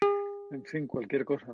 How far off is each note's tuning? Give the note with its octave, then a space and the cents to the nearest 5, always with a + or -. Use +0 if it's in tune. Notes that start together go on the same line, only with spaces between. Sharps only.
G#4 -45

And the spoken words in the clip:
y, en fin, cualquier cosa,